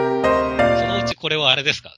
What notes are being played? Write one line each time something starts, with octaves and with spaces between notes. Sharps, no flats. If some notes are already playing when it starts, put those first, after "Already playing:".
Already playing: C3 G4 A#4
D2 C5 D#5
A#2 D5 F5